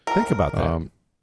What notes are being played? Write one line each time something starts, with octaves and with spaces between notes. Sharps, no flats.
A#4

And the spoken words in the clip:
think about that. Um,